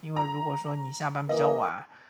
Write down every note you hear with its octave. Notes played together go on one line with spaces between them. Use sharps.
A#5
E3 A#3 D#5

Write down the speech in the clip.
因为如果说你下班比较晚，